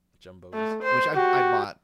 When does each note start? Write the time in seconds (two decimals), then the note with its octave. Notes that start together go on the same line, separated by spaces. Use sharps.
0.54 A3
0.83 C5
1.15 F#4 G4